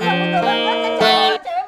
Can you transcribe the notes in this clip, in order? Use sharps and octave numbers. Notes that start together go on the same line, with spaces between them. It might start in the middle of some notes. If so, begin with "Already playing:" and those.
Already playing: F3
A#3
A3